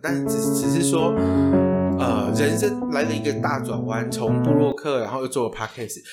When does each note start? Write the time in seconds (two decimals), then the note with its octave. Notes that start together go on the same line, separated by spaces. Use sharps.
0.07 C#3
0.26 A3
0.44 C#3
0.63 C#3
0.80 C#3
0.99 A3
1.16 F#2
1.35 C#3
1.53 F#3
1.72 F#2
1.90 F#3
2.08 B3
2.26 A2
2.44 B3
2.63 B3
2.82 B3
3.00 A2
3.18 A2
3.36 B2
3.55 A3
3.73 B2
3.91 A3
4.09 A3
4.27 B2
4.46 C#4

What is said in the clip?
但只只是说，呃，人生来了一个大转弯，从布洛克，然后又做了 podcast，